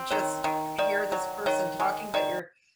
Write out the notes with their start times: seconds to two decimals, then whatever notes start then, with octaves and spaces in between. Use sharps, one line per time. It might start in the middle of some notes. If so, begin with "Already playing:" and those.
Already playing: C4
0.11 D#3 C#5
0.44 D#3
0.78 D#3 D5
1.12 F#3
1.46 D#3 C#5
1.80 G#3
2.14 D#3 D5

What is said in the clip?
just hear this person talking but you're